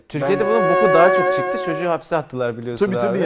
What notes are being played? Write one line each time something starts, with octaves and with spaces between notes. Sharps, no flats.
F#4 C#5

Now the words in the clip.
Türkiye'de Ben- bunun boku daha çok çıktı. Çocuğu hapse attılar biliyorsun Tabii tabii abi.